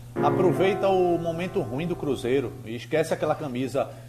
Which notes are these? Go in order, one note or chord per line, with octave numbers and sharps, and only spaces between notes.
A#2 C#3 F3 A#3
F4 G4 E5 F#5